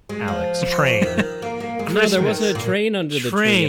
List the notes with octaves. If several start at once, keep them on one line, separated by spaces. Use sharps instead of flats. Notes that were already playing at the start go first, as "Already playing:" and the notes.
G#3
F3
D#3
A#3
A#3
G#3
D#3
A#2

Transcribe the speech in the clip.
Alex. Train. No, there wasn't a train under the tree Train.